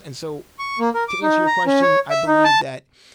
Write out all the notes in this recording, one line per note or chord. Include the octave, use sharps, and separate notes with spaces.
C#6
A#3
A#4
D6
D#4
A#5
C#4
C#5
E5
D#4
A5